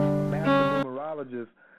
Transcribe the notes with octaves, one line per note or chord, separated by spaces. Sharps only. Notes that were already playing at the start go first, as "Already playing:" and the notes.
Already playing: D3 G3 D4
C#4